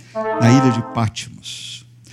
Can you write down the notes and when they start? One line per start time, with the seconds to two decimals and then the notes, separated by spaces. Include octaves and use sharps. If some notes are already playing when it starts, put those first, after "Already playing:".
0.15 A3
0.24 A4
0.33 D#4
0.42 C4